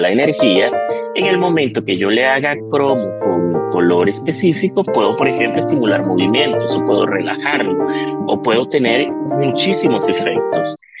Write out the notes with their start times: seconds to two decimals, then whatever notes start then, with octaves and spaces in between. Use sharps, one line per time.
0.23 A3 C5 D#5
0.39 C5 D#5
0.56 A3 G4 A#4
0.72 D5 F5
0.89 A3 A#4 D5
1.22 D#3 G4 A#4
1.55 A2
1.89 A3
2.21 A3
2.55 A2
2.88 A2 C5 D#5
3.21 A2 A4 C5
3.54 A2 G4 A#4
3.87 A2
4.22 C3
4.55 G3
4.87 G3 A4 C5
5.04 G4 A#4
5.20 C3 F4 A4
5.37 D4 F4
5.54 A#2 D4 F4
5.71 D#4
5.87 A#2 D4
5.99 D4
6.04 D#4
6.20 A#2 D#4 G4
6.37 F4 A4
6.53 A#2 A#4 D5
6.70 D#4 G4
6.87 D3
7.20 D3
7.53 D3 G4
7.67 A4
7.80 D#4 G4
7.87 D3
8.20 G3
8.53 G3
8.86 G3 D4 F4
9.08 D#4 G4
9.20 D3
9.31 D4 F4
9.53 D#3 D4 F4
9.69 F4 A4
9.86 G3 G4 A#4
10.02 F4 A4
10.19 G3 F4 A4
10.35 G4 A#4
10.52 D#3 D5 F5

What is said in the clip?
la energía, en el momento que yo le haga cromo con color específico, puedo, por ejemplo, estimular movimientos o puedo relajarlo o puedo tener muchísimos efectos.